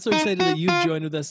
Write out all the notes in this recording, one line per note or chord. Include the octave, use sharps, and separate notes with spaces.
D#4
F#4
F4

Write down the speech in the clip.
so excited that you've joined with us